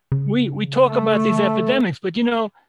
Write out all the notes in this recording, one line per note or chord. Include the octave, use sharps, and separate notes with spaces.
C#3
A3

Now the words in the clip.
we we talk about these epidemics, but you know,